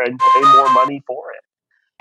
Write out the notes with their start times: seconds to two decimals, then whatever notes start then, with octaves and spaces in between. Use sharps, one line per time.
0.21 C6
0.43 D#6
0.66 C6